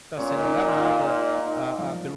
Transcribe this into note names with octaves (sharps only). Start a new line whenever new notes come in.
A#2 C#4 C#5
D#4 D#5
D#4 D#5
F4 F5
A#2 D#4 D#5
D#4 D#5
F3 F4